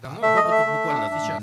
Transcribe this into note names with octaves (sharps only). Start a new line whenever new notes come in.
A3 E5
D#5
A3
E5
A3
D4
D4